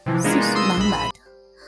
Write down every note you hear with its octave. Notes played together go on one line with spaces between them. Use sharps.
C3 E3 F3
G#3 A#3 B3 D4 D#4 F4
C6 D#6 E6
A#1 B5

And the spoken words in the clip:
酥酥麻麻的，